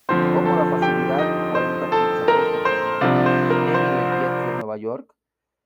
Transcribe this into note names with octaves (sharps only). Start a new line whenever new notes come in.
G1 F2 D3 F3 C4 C5 C6
A4 A5
G4 G5
D#4 D#5
C5
A4 A5
A#4 A#5
C5 C6
C2 C3 F3 D4 D5
C5
A#4
C5
C5